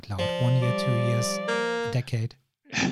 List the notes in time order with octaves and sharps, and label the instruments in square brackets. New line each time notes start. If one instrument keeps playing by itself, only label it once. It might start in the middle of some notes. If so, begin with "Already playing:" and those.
[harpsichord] F3 [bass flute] D5
[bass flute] G3 [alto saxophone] D5
[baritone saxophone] A#3